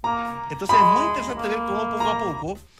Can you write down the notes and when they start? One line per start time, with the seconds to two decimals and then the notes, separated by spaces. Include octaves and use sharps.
0.04 A#3 A#5
0.69 G#3 B5
1.35 A#3
2.00 A#5